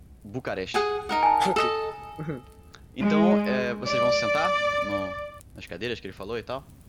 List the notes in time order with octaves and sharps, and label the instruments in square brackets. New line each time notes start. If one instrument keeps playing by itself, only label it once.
[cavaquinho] G#4 F#5 G#5
D#4 A#4 F#5
[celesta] G#5 A5
[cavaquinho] A4 D#5
[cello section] G#3
D5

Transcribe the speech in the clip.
Bucareste. Ok. Então, é, vocês vão se sentar no, nas cadeiras que ele falou e tal?